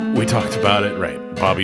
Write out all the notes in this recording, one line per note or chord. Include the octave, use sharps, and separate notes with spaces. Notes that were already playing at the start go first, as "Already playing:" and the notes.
Already playing: A3 C#4
F3
F#3
G#3
A3
G#3 B3
G#3 B3
C#3 F3